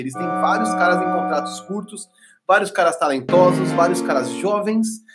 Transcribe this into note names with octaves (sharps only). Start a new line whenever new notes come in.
G#2 F#3 F#5 D6
C3 D#3 G#3 A3 C4
A#3 C#4 F4 A4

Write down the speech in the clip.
Eles têm vários caras em contratos curtos, vários caras talentosos, vários caras jovens,